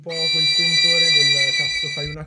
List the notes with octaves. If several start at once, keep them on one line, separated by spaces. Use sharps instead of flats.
B6 D7